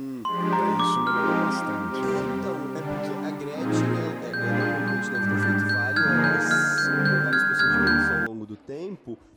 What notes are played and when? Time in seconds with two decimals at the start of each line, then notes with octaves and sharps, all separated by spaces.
0.25 F3 G#3 D4 G4 C6
0.53 A#5
0.80 D6
1.06 F3 G#3 C4 D#4 G4 F6
1.89 C3 G3 C4 G4
2.70 D3 G3 D4
3.52 A#2 F3 C4 D#4 G#4
4.33 A#2 G3 D4 F4 G#4 G6
4.60 G6
4.88 G6
5.15 G#2 G3 D4 G6
5.43 G6
5.69 G6
5.96 D3 F3 A#3 D#4 G#4 F6 G#6
6.24 G6
6.51 F6 G#6
6.78 D3 G3 C4 G6
7.05 G6
7.33 F6 G#6
7.59 D#2 D3 G3 A#3 F6 G#6
7.87 G6